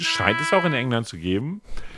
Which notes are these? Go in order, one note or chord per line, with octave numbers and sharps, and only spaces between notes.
E4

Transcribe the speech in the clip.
scheint es auch in England zu geben.